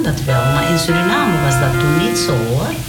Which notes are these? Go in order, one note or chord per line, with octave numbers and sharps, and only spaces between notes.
G#4 B4 E5
A#3 E4 F4
F3 F4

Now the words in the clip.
dat wel. Maar in Suriname was dat toen niet zo hoor.